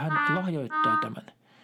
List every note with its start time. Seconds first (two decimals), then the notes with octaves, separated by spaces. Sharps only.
0.10 D#4
0.15 D4
0.71 D#4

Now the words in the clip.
hän lahjoittaa tämän